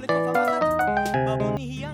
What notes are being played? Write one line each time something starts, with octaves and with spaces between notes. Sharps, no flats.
E3 D5
B3 F5
E5
D#4 D#5
F#5
G#3
G5
C3 G#5
G#3